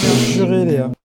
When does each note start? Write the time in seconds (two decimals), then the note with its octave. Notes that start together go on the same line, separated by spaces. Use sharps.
0.02 B2 A#3 E4 G#4